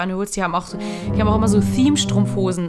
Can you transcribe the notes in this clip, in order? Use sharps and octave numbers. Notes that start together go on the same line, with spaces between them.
F3 G#3
F#1 C#2 G2 E3
A#1 G2 G3
G3
B2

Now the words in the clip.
eine holst. Die haben auch, so, die haben auch immer so Theme-Strumpfhosen.